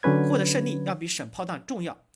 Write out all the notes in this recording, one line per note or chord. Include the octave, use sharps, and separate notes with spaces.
D3 F#3 C#4 B4 G#6